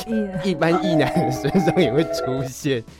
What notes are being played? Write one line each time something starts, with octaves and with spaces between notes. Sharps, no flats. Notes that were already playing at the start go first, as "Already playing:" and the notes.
Already playing: F#5
C#5
C#5
D#4
D#4 F#5
D#5
E5
D#4
F5
F#5
D#4 G5
G#4 G#5
F#5
D#4 G5
F#5
G#4
E5
B4
E5
B4
F5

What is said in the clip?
一般异男的身上也会出现，